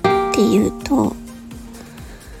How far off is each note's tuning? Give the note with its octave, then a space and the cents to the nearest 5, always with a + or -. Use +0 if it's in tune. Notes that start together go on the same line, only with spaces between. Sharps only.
A#3 +0 G4 +0